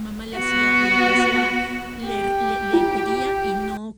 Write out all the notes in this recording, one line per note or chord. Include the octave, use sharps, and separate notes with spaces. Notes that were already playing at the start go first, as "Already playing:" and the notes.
B3 F#4
G4
F4